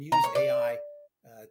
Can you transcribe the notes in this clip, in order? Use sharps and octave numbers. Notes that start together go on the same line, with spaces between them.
A#5
C#5
D5